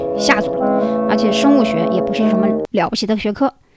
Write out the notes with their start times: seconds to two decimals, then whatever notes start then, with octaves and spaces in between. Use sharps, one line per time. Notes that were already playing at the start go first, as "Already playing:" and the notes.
Already playing: E2 C#3 E3
0.13 G#3
0.59 G#3 C4
0.81 A3
2.19 D#2 D#3 A3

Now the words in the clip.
吓住了，而且生物学也不是什么了不起的学科。